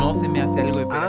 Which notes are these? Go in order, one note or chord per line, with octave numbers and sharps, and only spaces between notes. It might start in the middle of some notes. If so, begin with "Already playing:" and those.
Already playing: G2 A#5
F3
G2
C4